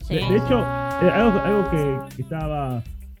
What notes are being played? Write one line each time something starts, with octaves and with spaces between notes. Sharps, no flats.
B2 C#4 B5
C2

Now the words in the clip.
Sí, de, de sí. hecho, eh, algo, algo que, que estaba.